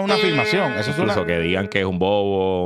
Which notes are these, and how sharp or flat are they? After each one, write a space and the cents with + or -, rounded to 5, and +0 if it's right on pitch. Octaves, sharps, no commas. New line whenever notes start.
G#3 +40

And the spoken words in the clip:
es una afirmación. Eso es Incluso una... que digan que es un bobo,